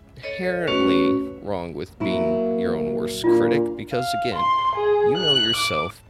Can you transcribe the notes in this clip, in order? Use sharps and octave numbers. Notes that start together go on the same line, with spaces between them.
A4 C#5 D#5
A3 C#4 F#4 B4 C#5
F#3 A#3 E4
A#2 D4 F4
F5
C6
G#4
F#6
D6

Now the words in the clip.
inherently wrong with being your own worst critic because, again, you know yourself